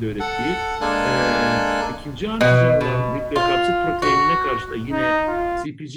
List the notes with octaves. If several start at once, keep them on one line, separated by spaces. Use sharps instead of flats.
A4 F#5
G#3 A#3 D4 A4 G#5 F#6
B2
B2
F4
F#4
D#4
F4